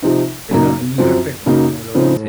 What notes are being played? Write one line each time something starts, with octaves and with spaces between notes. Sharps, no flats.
C3 F3 C4 D#4
F#2 C#3 F#3 A#3 D#4
F#2 F3 C4
F#2 C#3 F#3 A#3 D#4
C#3 F3 C4 D#4